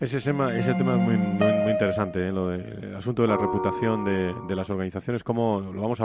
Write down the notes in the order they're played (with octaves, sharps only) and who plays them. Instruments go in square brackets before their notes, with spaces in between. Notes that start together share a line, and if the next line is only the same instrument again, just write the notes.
[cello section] F3 F#3 F5
[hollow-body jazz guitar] D#5
[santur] D4 F#4 A#4